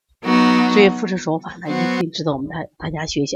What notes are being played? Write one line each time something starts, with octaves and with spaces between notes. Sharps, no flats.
F#3 B3 D#4 F#4
F#3 B3 F#4 C5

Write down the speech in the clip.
所以复式手法呢，一定值得我们大大家学习。